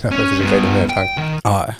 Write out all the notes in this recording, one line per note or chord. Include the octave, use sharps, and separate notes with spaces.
C#4
G2 B3
G5
D#3